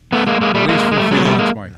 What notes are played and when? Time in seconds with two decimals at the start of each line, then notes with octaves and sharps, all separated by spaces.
0.13 A3 B3
0.27 G#3 A#3
0.41 G#3 A#3
0.55 G3 A3
0.69 G#3 A#3
0.91 G#3
0.97 G3 A3
1.11 F#3 G#3
1.25 G3 A3
1.39 G#3 A#3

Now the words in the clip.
At least for a few months, Mike.